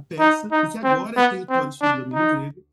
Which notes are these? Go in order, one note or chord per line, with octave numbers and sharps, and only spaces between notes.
D#4
D#4
C4
B3
C4
D4
D#4